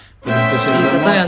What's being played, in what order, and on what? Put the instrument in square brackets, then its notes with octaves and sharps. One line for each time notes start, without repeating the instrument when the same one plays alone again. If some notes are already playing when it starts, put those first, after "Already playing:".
[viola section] A3 B3 C#4 C5 E5 G5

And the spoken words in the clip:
Pedro Teixeira Exatamente.